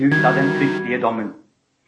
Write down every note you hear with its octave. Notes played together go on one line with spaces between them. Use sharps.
D#3 E3 G3 F#4 G#6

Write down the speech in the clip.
ut av den fryktelige dommen.